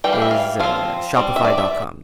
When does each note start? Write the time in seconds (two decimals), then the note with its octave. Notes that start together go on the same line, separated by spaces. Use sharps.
0.04 E3 G3 G5
0.13 F5
0.22 E5
0.31 F5
0.60 F3 C4 F5
1.17 G3 C4
1.36 E5
1.45 D5
1.58 E5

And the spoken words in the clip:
is uh, Shopify.com.